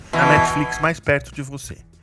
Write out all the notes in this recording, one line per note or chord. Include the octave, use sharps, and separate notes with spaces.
B2 E3